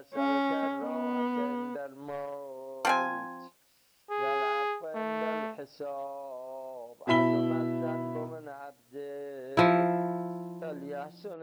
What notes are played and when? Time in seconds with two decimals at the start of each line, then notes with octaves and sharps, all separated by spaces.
0.15 C#4
0.84 B3
2.85 F3 C4 G#5
4.11 G#4
4.95 A3
7.07 B2 E4 E5 B5 B6 G7
9.57 F3 E4